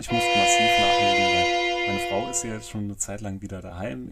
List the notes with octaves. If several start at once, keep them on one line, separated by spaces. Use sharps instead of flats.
F4 B4